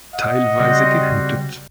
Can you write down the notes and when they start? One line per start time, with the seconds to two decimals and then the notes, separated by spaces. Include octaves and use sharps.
0.14 D#5 F#5
0.59 C#3 G3 C4 F#4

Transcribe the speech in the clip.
teilweise gehütet.